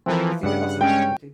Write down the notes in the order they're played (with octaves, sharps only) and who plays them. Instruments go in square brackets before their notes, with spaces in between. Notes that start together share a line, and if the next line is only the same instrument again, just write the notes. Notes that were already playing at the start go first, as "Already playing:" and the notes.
[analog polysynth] E3 F3 [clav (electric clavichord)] C4 A4 A#4
[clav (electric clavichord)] G2 C#3 G3 [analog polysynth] F#5
[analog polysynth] G#3 C#4 C#5 [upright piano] G5